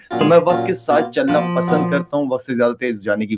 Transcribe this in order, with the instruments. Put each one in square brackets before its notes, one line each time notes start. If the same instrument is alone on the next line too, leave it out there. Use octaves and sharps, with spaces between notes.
[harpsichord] A#2 F#3 C#4 F4
[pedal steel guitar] G#3
F3
[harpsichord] A#2 F#3 C#4 F4
B2 A#3 F4
[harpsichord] B2 A#3 F4 [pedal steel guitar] F3
[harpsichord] A#2 F#3 B3 D#4